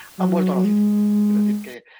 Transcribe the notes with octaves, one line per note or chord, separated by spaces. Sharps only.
F#3
F#3
G#3